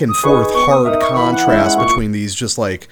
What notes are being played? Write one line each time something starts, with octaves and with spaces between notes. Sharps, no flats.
D#6
D#4 G#4 B4 C#6
B3 C#6
D#6
D#4 A#4 E5 D#6
C#6
E3 B5
F#5
G#3 C#4 E4 E5
F#5
A#2 C#6